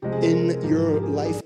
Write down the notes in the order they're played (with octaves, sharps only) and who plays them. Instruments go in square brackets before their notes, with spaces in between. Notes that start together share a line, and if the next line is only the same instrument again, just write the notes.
[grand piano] C3 F3 G#3 C4 [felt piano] G4
[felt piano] G#4
A#4
A#4
[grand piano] G#2 F3 A#3
[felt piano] G4
G#4
G4
[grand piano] G3 D4 [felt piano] G#4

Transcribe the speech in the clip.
in your life,